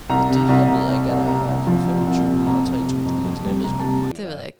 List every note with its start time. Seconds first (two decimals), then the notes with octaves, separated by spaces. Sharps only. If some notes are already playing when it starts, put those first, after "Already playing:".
0.10 C2 A#5
0.29 C3
0.49 C2
0.68 C2
0.88 C2
1.08 C2
1.27 C3 A#5
1.47 C2
1.67 F3
1.87 C3
2.07 C2
2.26 C3
2.46 F2 A#5
2.65 F2
2.85 C3
3.05 F2
3.25 F2
3.45 G3
3.64 C3 A#5
3.80 A5
3.83 C3 A#5